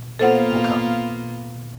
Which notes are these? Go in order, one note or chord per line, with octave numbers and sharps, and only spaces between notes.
A#3 B3 F4 A4 C5 F#5